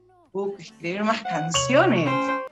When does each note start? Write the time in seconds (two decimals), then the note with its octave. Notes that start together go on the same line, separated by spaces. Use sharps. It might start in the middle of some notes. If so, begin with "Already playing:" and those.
1.25 C5 F#5
1.54 C3 C#5 C#6 F7 F#7
2.05 C#4 C5 G5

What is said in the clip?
puedo escribir más canciones.